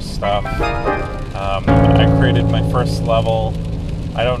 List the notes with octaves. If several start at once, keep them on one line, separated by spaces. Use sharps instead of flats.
B5 C#6
E5 G5
E4 G#4 A#4 D5 F5 D#6
D4 G4 G#4 C5 D5 D#5
A1 D2 C#4 F5